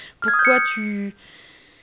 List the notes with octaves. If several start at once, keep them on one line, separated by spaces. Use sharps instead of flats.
F6
G#6
D#6
G6
C#7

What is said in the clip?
Pourquoi tu